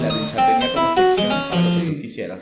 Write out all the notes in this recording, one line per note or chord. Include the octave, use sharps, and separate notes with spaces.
D#6
C4
C5
E4
F#4
G#3
C#4
F3